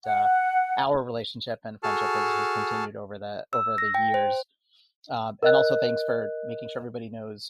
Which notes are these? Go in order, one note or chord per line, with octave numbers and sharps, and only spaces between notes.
F#5
F#4 G#4 A4 A5 F6
E6
A#6
G5
C5
A#4 D#5 F#6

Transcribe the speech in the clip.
uh, our relationship and friendship has, has continued over the over the years. Um, and also thanks for making sure everybody knows